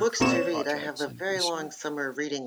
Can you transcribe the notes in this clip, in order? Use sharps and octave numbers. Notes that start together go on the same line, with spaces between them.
G#1 B2 A#3 C4 C#5 E7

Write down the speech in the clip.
books to read. I have a very long summer reading